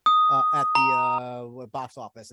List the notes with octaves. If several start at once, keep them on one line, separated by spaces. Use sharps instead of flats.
D#6
A#5